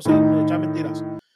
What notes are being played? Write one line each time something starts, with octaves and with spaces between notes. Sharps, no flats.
A2 D#3 D#4